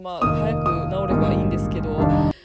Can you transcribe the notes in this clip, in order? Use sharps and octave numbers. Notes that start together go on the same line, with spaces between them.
F1 D#2 D#3 A#3 D#6
D#6
A#1 G#2 D#3 G3 A#3
F1 D#2 D#3 G3 D4